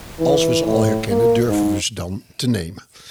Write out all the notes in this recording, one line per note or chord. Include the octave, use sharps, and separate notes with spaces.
E3
A2
A#3
G#2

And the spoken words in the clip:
als we ze al herkennen, durven we ze dan te nemen?